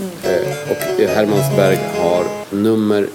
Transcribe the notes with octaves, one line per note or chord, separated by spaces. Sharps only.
F#3 E5
D3
F5
D3
E5
F#3
E3 D#5
C#3
E5
G#3
F5
E3
G#3
G#3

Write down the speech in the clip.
Mm. Eh, och eh, Hermansberg har nummer